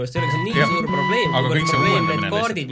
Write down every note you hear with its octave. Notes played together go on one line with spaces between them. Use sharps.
B2 B5
E3 C#6
A3
F#3
A3
F#3 B5
E3
E3 C#6
B2
C#3
E3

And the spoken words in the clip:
meelest ei olegi see nii ja, suur probleem, kuivõrd probleem need kaardid,